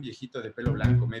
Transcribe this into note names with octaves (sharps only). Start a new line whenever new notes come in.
C#3
B2